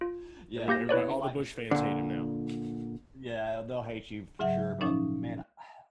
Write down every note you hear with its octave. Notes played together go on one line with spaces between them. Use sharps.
F4
A#3 G4 G6 A#6
E4 B4 C#5 D5
A#2 D3
G#2 C#3 F#3 E5 F#5
A#2 F3 C#4 D#4